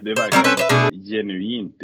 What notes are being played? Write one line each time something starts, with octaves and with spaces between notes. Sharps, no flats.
C5
F#3 G3 C4 A#4
C4 C#4 A4 B4
B4 C5 E5
B2 A3 D4 G#4